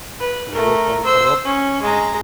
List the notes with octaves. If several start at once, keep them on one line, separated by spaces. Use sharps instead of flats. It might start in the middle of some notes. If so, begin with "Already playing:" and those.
B4
A3 A#4
C5 E6
C#4
G#3 A#5